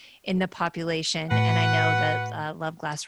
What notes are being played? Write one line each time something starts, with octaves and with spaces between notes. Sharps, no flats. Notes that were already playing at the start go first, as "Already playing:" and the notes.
A2 F#4 B4 F#5